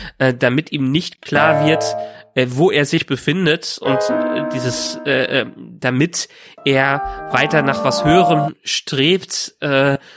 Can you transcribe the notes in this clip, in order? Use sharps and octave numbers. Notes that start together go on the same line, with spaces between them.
A2 A4 D5 D#5 F5 G5
G#4 B4 C5 D#5 G#5
B3 C4 D#4 E4
E5
G4
G5
D#3
A3
G2
D4
E3
F4
C#5
A#3